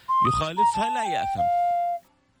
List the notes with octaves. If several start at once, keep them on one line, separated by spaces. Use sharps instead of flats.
C6
D#6
A#5
A5
G5
F5